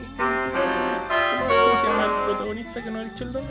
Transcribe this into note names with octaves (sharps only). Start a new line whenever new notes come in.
C3
F3 F#3 G#3 C4 D#4 G4
G3 F4 D#5 E5
F#4 A#4 C#5
G#3 C4 D4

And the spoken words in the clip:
el weón. ¿cómo, ¿Cómo se llama el protagonista que no es el Sheldon?